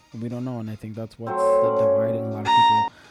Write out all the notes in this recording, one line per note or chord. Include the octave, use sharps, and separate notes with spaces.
F#3 A3 C4
C#4 D5
A#5